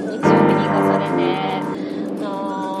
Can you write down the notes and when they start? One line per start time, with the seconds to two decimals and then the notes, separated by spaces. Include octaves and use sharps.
0.22 G#1 F2 G#2 G3 A#3
0.66 G2
1.09 F2
1.38 G2